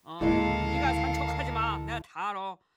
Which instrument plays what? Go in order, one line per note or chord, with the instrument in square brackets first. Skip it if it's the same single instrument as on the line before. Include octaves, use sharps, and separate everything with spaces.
[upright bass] D2 C#3 [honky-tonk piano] A2 G#3 A#3 [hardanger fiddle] A4 A#4 [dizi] F5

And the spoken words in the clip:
어, 네가 산척하지 마. 내가 다 알아.